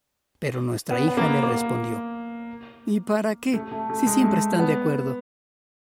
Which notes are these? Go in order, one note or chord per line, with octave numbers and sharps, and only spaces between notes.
B3
B3
A#3
A#3
A3
A3
A3
G#3
A3
B3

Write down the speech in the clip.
Pero nuestra hija le respondió, ¿Y para qué, si siempre están de acuerdo?